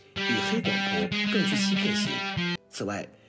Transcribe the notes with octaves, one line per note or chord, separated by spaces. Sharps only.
G3
G3
G#3
G#3
G3
G#3
G3
G3
G#3
G3
F3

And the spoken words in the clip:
比黑广播更具欺骗性。此外，